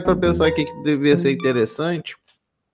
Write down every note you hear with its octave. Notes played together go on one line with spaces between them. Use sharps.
G#1 F#3
E2 F3
B4 A#5
F3
D6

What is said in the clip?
para pensar aqui que devia ser interessante.